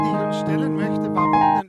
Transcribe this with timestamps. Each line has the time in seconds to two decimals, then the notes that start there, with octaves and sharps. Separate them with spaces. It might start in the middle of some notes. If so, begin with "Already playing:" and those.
Already playing: D#3 G#3 D#4 G#5 C6
0.12 G#3 D#4
0.47 D#3
0.82 G#3 D#4
1.17 D#3 C6
1.25 A#5
1.33 G#5
1.41 G5 A#5